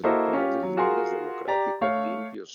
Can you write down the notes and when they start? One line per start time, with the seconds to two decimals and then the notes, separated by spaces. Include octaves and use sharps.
0.03 A#3 E4 F#4 A4 C5 D#5
0.33 C#4 F4 G4
0.63 F#3
0.76 F4 F#4 G#4 A#4 C6
1.48 G4 D5 A#5
1.81 A3 C#5 F5